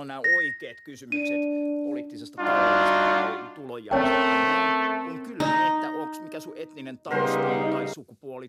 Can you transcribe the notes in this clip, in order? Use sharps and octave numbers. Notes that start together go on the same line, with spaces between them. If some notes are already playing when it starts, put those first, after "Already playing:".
A#6
D4 D#7
G3 D4 D#4 F4 F#4
A3 C4 C#4 A#4 C#5 G5
D#4
C#3 G3 B3 D#4 A#4 C5 C6